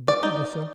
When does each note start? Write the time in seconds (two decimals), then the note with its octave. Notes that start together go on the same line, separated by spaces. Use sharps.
0.08 D5
0.23 D#4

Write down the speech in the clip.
Beaucoup de ça.